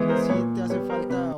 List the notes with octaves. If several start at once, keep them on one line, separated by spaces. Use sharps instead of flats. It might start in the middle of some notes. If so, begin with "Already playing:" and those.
Already playing: E3 G#3 B3
A#4 C5
A#2 B4 C#5
G3 B3 B4 C#5
A#4 C5
C3 B4